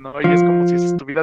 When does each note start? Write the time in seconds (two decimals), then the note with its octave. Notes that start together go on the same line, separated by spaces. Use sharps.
0.24 F3